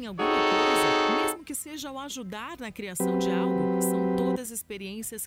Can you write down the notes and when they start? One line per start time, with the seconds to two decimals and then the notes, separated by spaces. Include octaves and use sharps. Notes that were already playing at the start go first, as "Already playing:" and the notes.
0.20 C4 D#4 F#4 G#4 A4 C#5
3.00 F#3 C4 G4 B4